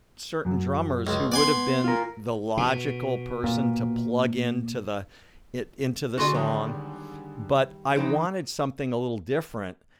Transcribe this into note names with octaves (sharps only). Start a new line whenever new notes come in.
F#2 F#3
C#2
B3 D5 G#5 C6
F4 A#4
B2
A#2
D3 F#4 G#4 D5 C6
D#3 G3 G#3
E3 D#4 C5 D7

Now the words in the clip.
certain drummers who would have been the logical person to plug into the it, into the song, but I wanted something a little different,